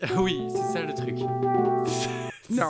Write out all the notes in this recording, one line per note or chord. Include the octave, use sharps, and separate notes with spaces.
B2 F#4
A3
G4
A3
B2
G4
B2
G4
A3 F#4
G4
B2 E4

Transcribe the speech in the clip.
oui, c'est ça le truc. Non.